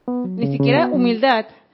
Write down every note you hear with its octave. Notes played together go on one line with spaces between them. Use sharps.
B3
F#3
C#3
C#3
B3 F#4
F#3